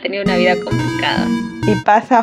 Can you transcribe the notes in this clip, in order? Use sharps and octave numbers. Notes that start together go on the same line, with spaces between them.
F#3 A#3 G#4
B2 E4
D#4
E4
F#3 A#3
B2 D#4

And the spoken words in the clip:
tenido una vida complicada. Y pasa